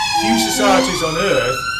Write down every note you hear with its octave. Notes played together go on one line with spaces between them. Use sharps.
E4
C4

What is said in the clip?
few societies on earth